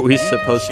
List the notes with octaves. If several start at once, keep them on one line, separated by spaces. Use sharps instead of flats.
D#5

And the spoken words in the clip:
we supposed